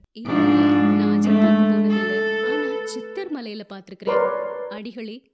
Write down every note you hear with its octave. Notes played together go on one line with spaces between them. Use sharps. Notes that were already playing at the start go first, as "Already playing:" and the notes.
G#2 F3 D4 D7
G#3
A3
A4
B4
A#4 B4 C#5 D5 C6